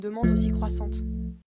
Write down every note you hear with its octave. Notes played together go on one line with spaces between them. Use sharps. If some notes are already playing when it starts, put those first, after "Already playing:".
C2 F3 A3